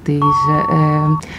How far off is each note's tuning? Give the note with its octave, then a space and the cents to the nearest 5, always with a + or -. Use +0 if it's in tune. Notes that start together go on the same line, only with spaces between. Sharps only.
A5 +45 C#6 +20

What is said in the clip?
της. Ε,